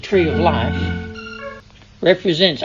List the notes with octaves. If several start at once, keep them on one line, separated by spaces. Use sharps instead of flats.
F2 F#5
A3
F6
C#5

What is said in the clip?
tree of life, represents